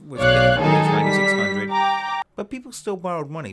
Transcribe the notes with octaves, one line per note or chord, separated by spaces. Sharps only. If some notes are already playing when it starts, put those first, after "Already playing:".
B1 C#5 D5 F5 F#6
D#3 F#3 G#3 D#4 G#4 A4
G3 B6
G5 A#5 D6